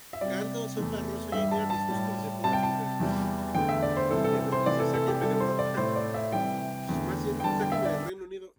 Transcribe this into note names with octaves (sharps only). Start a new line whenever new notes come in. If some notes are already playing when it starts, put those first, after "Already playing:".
E5
C3 G3 D5
E2 E3 A3
G2 G3 E5
A5
A5
A2 G3
C3 G3 A5
G5
A5
E2 E3 G3
E2 D3 A3 G5
E5
D5
C5
C3 E3 G3 A4
A4
A4
C5
C3 E3 A3 D5
A4
A4
G4
C3 G3 A4
C5
D5
A2 A3 C5
D5
E5
C3 E3 G3 G5
E2 D3 A3
G5
E2 D3 G3 A5
G5
E5
D5